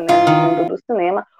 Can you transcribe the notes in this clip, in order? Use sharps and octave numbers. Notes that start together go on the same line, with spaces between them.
G#2 F4
D#3